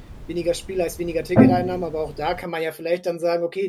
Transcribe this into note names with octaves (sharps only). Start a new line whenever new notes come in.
A2 C3 F3 A3 B3 C4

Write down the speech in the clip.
weniger Spieler ist weniger Ticketeinnahmen, aber auch da kann man ja vielleicht dann sagen, okay,